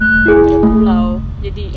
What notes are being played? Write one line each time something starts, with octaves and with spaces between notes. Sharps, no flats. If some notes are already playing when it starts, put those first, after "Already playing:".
Already playing: A3 F#6
E4 G#4
A3